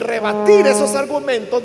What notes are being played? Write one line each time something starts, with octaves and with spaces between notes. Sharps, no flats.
G#3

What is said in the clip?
rebatir esos argumentos